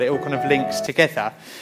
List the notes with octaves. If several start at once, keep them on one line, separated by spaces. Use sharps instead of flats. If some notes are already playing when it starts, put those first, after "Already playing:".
E3 F#4 A4
D#5 F#5
G#2 F#5
C#5 E5
E5